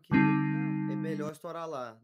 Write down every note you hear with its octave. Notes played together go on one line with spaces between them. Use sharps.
D3 G3 C4 D#4